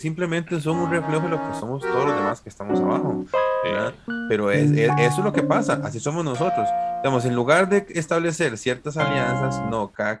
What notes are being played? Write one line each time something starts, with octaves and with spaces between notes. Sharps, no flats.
F#2 A#2 D#3 C#4
D#3 E3 C#4 D#4
F2 F#3 F#4 G4 A#4 G5
G3 A#3 D4 F#4 A4
F#3 C4 D4 F#4
C5 D#5 B5 D#6 G#6
A#3 F#6
D3
F#5 G#5 C#6
C#4 D4 C5
F3 A#3 F4
C2 C#4 F5 C6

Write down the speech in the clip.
simplemente son un reflejo de lo que somos todos los demás que estamos abajo. Pero es, eso es lo que pasa, así somos nosotros. Digamos, en lugar de establecer ciertas alianzas, no, cada